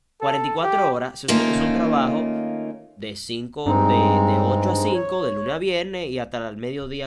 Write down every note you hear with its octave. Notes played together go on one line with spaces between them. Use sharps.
A4
G4
D#3 A3 A#3 C#4 D#4 F4
G2 G#3 C4 D#4
C#5